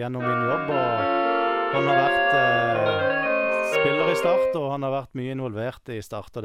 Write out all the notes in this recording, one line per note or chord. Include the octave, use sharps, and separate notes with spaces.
A#3 D#4 F#4
F#2
F3 F4 A4
C#4
A#3
C3
F3 A#4 C#5
C#5 F5
C3
C#5 F5
A#3
F2
F5
D#3 C5 D#5
A#4
C#4 C5
C#5
A3 C5 D#5
C3
D#3 A#4 C#5
C3
C4 C5 D#5